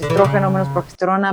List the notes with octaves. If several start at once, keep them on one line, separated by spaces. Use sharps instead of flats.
D3
E3
F#3
C#3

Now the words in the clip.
estrógeno, menos progesterona,